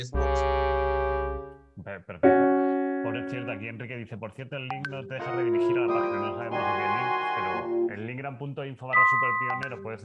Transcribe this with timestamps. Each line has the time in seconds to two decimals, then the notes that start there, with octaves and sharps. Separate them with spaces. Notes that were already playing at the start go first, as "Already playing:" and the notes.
0.14 C2 C#3 G4
2.23 C#4 F#4
5.19 F4 A#4 D#5 F#5
5.51 A2 E4
5.88 G3 A#3 E4 C5 G5 D#6
6.51 D#3 G3 F#4 G#5 C6
7.53 A#2
8.93 C6 D#6 B6